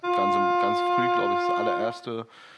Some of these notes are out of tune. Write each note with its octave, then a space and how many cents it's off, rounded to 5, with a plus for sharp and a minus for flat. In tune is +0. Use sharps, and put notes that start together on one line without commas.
F4 +20